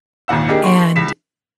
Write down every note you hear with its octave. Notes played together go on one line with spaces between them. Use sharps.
G#1 D#2 A#2 F#5 E6
A#3 D4 D#4 G4 G#4
C6 C#6
C#2 B6 E7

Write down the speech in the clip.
And